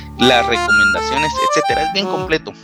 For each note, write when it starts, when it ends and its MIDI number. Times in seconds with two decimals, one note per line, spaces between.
0.19 0.48 67
0.53 0.64 65
0.68 0.91 89
0.95 1.15 69
1.16 1.29 82
1.35 1.48 72
1.49 1.59 74
1.63 1.90 79
1.99 2.24 54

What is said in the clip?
las recomendaciones, etcétera. Es bien completo.